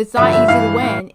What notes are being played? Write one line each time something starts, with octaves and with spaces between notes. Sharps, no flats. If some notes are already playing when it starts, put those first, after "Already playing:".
G2 D3 F3 E5
E5
G2 E3 F5
A2 E3